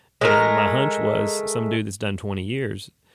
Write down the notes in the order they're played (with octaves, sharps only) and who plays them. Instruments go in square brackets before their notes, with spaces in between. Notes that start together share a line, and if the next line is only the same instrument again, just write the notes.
[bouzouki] G#3 A3 A#4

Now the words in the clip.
And my hunch was some dude that's done 20 years.